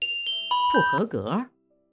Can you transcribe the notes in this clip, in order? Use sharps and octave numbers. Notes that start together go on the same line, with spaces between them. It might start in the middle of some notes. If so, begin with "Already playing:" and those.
F7
G7
B5
G6